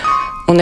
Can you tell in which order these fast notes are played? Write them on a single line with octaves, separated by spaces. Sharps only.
D#6 C#6 C6